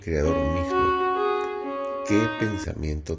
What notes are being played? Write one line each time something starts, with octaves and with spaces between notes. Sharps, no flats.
C#4
F#4
G#4
C#4
D#4